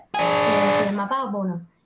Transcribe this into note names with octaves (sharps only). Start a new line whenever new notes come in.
D4 G#4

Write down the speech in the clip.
eh, se llamaba Bono.